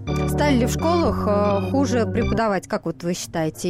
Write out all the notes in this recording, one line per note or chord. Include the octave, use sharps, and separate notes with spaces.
D2 D3 F#3 D6
F#2 F#3 D6
D6
G2 F#3 D#6
C3 G3 D6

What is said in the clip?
Стали ли в школах э, хуже преподавать, как вот вы считаете?